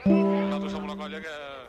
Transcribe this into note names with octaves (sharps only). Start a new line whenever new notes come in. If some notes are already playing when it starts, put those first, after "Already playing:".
G3 E4